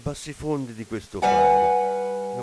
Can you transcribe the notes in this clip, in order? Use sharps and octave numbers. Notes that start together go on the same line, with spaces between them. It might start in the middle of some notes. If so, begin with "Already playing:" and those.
G3 B4 F#5 G#5